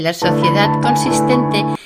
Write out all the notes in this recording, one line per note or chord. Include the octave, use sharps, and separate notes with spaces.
D3 A3 E4 B4 A5
B5
A5
G#5
D3 A3 E4 B4 A5
C#6